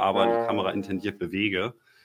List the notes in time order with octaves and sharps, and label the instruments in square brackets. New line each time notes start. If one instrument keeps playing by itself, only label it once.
[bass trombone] A#2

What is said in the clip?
aber die Kamera intendiert bewege.